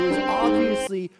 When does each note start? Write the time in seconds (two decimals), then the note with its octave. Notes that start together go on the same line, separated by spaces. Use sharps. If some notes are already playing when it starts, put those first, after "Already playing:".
Already playing: C4
0.10 G2
0.42 G#2